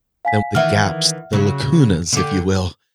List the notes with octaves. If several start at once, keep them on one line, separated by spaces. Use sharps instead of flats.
F5 G#5 B6
D#3 E3 E5 F#5 F6
C#3 F#3
D3 G4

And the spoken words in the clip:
than the gaps, the lacunas, if you will,